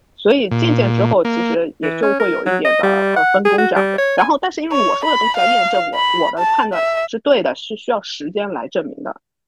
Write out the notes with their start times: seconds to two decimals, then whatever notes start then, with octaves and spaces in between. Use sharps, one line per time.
0.51 A#2
1.25 A#3
1.83 E3
2.03 C#4
2.20 A#4
2.46 F#3
2.65 D#5
2.83 G3
3.16 F#5
3.45 G#4
3.58 F#4
3.76 G3
3.98 C#5
4.18 G#5
4.72 C#5
5.05 B5
5.37 F5
5.96 B5
6.38 A5
6.74 E5